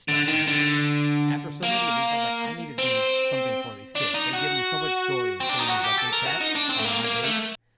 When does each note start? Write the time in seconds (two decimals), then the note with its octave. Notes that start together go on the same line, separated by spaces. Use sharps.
0.08 D3
0.28 D#3
0.47 D3
1.63 A#3
2.79 C4
3.95 D4
4.14 D#4
4.33 F#4
5.40 C4
5.49 D4
5.59 D#4
5.68 F#4
5.84 G4
5.98 A4
6.13 A#4
6.26 F#4
6.41 D#4
6.55 D4
6.70 C4
6.79 A3
6.85 A#3
7.04 A#3
7.24 A3